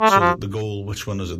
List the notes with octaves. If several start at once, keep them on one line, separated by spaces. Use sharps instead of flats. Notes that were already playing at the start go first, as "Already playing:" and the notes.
A3
G3
F3